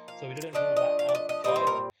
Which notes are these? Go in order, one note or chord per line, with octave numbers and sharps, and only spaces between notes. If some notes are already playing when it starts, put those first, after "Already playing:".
Already playing: F3 A#3 D#4
F5
F3 A3 D4 D#5
D#5
F5
D5
D#5
D#5
A#2 G3 C4 D#4 D#5
C5
A#4